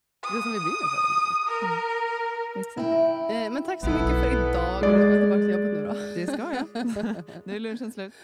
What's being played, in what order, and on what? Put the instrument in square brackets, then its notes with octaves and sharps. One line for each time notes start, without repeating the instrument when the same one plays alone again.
[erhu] D#6
A#4
[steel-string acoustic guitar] E4 G5
[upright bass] B1 [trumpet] B3 [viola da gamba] E4 A4
[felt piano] G#3 D5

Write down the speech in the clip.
Det som vi brinner för helt enkelt. ja. exakt. Eh, men tack så mycket för idag och du ska väl tillbaka till jobbet nu då? Det ska jag. nu är lunchen slut.